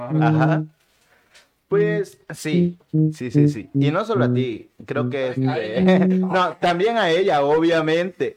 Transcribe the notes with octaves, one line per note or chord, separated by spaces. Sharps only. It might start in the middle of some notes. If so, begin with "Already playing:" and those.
D#3
E3
F3
D#3
D3
C#3
B2
B2
C3
F#3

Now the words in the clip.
mejor responde. Ajá. Pues sí, sí, sí, sí. Y no solo a ti, creo que este... no, también a ella, obviamente.